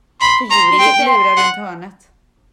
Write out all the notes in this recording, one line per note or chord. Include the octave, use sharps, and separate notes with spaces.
B5 C6
A#5 C6
G5
C6
F#5